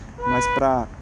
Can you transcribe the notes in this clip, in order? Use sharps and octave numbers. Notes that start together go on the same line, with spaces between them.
B4